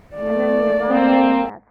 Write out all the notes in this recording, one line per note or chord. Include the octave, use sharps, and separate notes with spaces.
A3 D5
A#3 C4